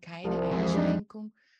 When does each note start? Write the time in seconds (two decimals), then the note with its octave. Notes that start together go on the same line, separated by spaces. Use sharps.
0.24 C2 F3
0.51 F2 E3 G#3 E4
0.74 G3 D4 D#4